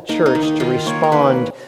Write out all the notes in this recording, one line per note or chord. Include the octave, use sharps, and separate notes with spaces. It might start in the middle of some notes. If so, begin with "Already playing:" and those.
A#3 D#4
D#4
D#3
D#4
D#3 F4
A#3 C#5
A#4
A#3 B4